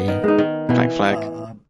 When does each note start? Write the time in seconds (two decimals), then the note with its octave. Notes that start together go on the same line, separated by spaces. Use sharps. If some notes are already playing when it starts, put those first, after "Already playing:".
Already playing: B3
0.08 D#3
0.24 G#3 D#4
0.38 D#3
0.69 B2 E3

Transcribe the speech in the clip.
in? Black Flag. Uh,